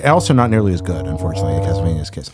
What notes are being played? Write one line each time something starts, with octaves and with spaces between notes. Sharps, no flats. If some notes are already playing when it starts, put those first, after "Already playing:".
G2
F#2
F#2
G2